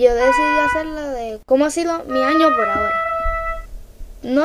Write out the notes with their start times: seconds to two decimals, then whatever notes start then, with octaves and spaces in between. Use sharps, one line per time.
0.21 B4
2.11 D#5
2.57 E5
3.05 E5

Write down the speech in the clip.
yo decidí hacerla de cómo ha sido mi año por ahora no